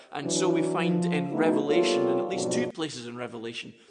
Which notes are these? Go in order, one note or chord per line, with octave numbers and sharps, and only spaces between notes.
E3 F#3 D4
F3
A3 B3 D#4 E4 F#4
G3 A#3 B3 F4 A4 C#5
F2 G#2 B2 F#3 D4 F#4